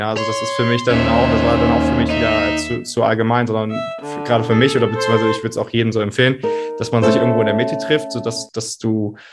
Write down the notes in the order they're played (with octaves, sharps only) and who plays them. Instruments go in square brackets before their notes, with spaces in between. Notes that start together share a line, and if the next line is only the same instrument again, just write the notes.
[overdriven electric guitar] C#5 [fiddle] C6
[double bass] D#2 [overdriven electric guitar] C#4 D#4 [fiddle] C5 E5
[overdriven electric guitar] D#4 [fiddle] E5
[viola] E5
D3
[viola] G#4 [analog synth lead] A4
[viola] C5 C6
[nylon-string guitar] D#4 A#4
A3 C#4 A4 C5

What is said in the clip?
Ja, also das ist für mich dann auch, das war dann auch für mich wieder zu, zu allgemein, sondern für, gerade für mich oder beziehungsweise ich würde es auch jedem so empfehlen, dass man sich irgendwo in der Mitte trifft, so dass, dass du